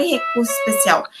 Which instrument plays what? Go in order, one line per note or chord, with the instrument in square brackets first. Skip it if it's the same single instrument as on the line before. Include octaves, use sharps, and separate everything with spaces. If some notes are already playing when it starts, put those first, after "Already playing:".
[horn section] E5
C#5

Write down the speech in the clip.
em recurso especial